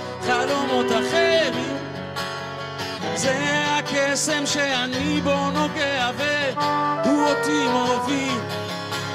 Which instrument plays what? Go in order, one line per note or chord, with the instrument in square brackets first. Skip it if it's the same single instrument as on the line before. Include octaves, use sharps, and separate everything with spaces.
[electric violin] F#4 A4
B3 G4
G4
E4
[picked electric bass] D#2 G#2 [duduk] F3 [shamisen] E4 G4 [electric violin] B4 C7
[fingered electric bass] F2
[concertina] D4
E5
A#4
B3
C#6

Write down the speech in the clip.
חלומות אחרים. זה הקסם שאני בו נוגע והוא אותי מוביל.